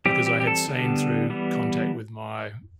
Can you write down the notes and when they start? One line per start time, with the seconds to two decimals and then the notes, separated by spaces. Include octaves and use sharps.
0.06 E3 G3 C4 G4
0.26 G4
0.40 G4
0.47 A4
0.68 D3 G3 B3
1.30 E3 G3 B3